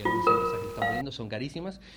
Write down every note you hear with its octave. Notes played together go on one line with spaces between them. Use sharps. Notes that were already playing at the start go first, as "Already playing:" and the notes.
F4
A#4
F5